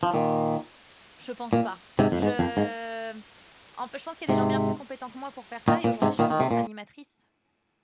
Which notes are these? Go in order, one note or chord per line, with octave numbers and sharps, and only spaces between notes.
F3
A#2 D#3
A#2
G#2 C3
F2
G#2
F2
G#2
G#2 C3
A#2 D#3
A#2
G#2 C3
A#2 D#3
D#3
C3
A#2